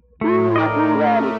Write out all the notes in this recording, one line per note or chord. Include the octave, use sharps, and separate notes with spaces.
A2 A3
A#4 D5 D#5
A3